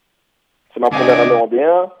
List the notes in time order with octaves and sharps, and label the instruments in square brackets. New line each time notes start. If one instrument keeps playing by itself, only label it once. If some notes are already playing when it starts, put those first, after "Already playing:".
[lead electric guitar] C3 D4 [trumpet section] D#5 G#5 D6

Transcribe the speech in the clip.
c'est ma première année en D1.